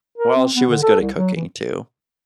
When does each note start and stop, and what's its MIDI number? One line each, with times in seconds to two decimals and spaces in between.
0.18 0.34 70
0.36 0.49 60
0.55 0.69 59
0.70 0.80 50
0.83 0.96 69
1.00 1.11 36
1.16 1.31 54
1.35 1.43 52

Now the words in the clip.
Well, she was good at cooking, too.